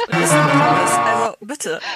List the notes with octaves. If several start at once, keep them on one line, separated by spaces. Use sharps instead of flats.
E3 E4
D3 D4
C#3 C#4
A#2 A#3
A2 A3
A#2 A#3